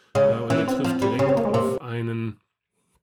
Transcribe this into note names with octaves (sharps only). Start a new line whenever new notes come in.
C#3 G#3
E3 C#4
C4
F3
G3
C#3 C#4
C4
A#3
G#3
C3 A#3